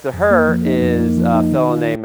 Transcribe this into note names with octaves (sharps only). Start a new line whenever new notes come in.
F2
A#3
F3
D#4
F2
A#3
F3
D#4
D#3
F4